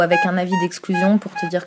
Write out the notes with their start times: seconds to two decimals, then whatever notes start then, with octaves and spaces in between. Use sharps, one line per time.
0.12 G#5
0.52 A#5
0.94 G#5
1.35 G#5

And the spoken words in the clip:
avec un avis d'exclusion pour te dire